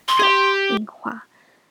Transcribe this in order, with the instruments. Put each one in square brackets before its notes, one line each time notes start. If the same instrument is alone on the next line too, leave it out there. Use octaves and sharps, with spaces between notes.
[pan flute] C6
[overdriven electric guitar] G#4
G4